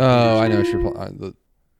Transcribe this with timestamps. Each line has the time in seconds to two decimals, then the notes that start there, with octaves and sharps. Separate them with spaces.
0.23 E4
0.46 F4